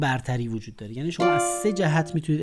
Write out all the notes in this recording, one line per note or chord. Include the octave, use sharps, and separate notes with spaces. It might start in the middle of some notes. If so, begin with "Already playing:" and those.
F4 D5